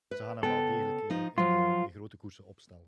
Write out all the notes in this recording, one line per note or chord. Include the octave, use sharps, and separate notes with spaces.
B4
C#3 B3 A4 G5
F3 D#4
F3 F#3 F4